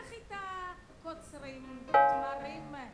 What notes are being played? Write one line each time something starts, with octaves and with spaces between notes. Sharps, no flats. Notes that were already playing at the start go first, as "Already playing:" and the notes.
A#4 C#5 F5 G#5